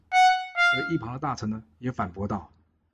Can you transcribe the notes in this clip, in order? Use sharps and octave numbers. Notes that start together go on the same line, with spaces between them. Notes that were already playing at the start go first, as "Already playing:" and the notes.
F#5
F5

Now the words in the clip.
而一旁的大臣呢，也反驳道